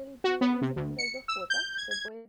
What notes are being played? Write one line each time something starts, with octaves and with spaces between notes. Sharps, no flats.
F#4
B3
C3
D2
C#7
E6
G6
G#6
G#6